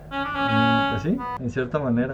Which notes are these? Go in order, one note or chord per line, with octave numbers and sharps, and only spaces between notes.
C#4
D4
C#4
C#4
B3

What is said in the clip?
Mm, Pues sí, en cierta manera.